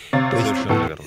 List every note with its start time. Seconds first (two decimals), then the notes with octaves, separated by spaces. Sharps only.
0.13 C3 C#5 F5 A6
0.69 A2 B3 A4